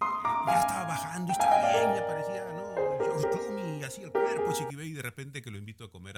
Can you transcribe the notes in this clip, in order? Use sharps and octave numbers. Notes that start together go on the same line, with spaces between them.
C6 D#6
A#5 D6
F5 G#5
G5
F5 G#5
D#5 G5
D5 F5
A#4 D5
G#4 C5
G4 A#4
G4 A#4
G4 A#4
G#4